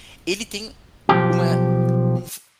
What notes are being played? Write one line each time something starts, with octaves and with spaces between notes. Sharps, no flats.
B1 F3 G4